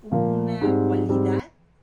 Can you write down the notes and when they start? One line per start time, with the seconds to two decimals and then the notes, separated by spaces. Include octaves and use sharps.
0.12 A#2 F3 A#3
0.61 G#2 G3 C4
1.09 G#2 G3 C4